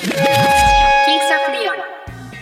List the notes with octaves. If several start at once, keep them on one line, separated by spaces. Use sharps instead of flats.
C#5 G#5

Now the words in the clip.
Kings of Leon.